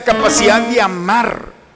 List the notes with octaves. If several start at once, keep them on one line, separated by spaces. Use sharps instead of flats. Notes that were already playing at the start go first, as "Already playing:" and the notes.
A3
C#4
D#4
A#3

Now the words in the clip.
capacidad de amar,